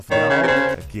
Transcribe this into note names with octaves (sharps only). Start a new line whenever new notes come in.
D#3 C#5
C#3
C3
C#3 C5